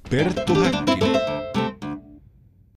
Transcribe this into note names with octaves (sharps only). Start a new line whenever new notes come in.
D2 D5 G5
C5 E5
D3 A3 C4
D4 G4
C4
D2 D4
C4 E4
D3 A3 C4 E4 A4
C5 E5
D2
C3 A3 C4
D2